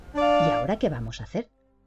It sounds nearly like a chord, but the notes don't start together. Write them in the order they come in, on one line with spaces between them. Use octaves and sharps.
D4 D5 F5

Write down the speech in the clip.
¿Y ahora qué vamos a hacer?